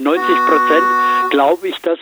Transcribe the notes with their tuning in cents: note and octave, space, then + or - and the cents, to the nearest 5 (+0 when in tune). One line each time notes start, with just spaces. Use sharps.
B3 +0 F#4 +0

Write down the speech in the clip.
90 Prozent glaube ich das,